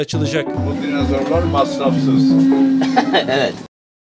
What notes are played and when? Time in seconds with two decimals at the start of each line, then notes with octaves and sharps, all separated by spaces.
0.13 G#2 B3 D4
0.24 C#4 E4
0.35 C#4 E4
0.46 D4 F#4
0.57 F#2 B3 D4
1.00 E2 B3
1.35 E2
1.43 F#2 E4
1.57 D4
1.69 C#4
1.82 E3 B3 D4
1.97 D3
2.07 C#3
2.17 D3
2.30 E3 C#4 E4
2.51 E4 G#4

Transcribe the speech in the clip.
açılacak. Bu dinozorlar masrafsız. evet.